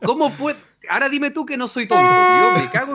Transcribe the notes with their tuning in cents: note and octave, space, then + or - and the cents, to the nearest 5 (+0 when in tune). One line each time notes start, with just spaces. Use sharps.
F#4 -25